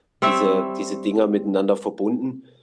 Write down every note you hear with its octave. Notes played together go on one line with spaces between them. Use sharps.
G3 C4 C#5 E5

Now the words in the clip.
diese, diese Dinger miteinander verbunden.